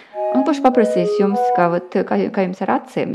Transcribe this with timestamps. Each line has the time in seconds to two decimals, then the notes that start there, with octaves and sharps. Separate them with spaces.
0.13 F#4 D#5 G#5
0.41 C#4
0.70 B4 D#5
1.00 G#4
1.29 B4 F#5 B5
1.57 F#4